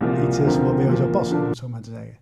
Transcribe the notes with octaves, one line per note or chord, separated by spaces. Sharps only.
C2 A#2 F3 A#3 F4
D2 D3 F3 C4 A#4
A#2 F3 A#3
D3 F3 A#3 D4